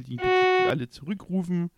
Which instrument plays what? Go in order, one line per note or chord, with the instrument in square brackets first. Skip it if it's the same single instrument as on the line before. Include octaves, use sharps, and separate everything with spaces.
[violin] F#4